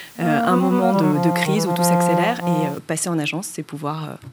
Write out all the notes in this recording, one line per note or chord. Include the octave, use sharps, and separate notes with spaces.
A#3
B3
C4
B3
A#3
G3
F#3
F3
D#3
E3
F3
F3
F3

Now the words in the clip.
Euh, un moment de, crise où tout s'accélère et euh, passer en agence, c'est pouvoir